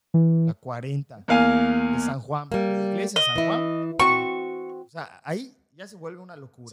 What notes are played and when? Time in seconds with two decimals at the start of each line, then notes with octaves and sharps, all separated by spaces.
0.14 E3
1.28 E2 A#3 F5 G#5
2.52 G3 A#3
3.16 D#5
3.36 E3 E4
3.99 C4 F#4 C#6